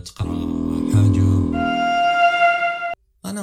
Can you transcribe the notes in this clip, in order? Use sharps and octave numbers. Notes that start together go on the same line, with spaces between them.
E1
F5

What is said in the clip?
تقرأ حاجة ولا أنا